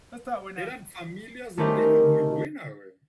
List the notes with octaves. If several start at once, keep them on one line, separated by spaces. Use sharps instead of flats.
D#3 A3 C4 C#4 G4 A#4